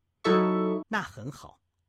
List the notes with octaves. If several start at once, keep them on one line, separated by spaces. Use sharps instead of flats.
F#3 D#4 E4 A4 E5 C#6